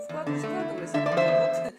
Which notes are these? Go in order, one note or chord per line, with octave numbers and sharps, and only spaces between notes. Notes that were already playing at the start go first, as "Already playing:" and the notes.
Already playing: D5
E2
D3
A3
E4
E2
D3 E5
D5
F3
C5 E5
E2